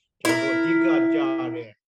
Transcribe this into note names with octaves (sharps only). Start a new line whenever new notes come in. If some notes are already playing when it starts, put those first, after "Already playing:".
E4 A#4